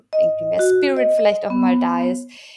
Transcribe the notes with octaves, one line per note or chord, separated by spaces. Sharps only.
D#5
F#4
D#5
D#5
B3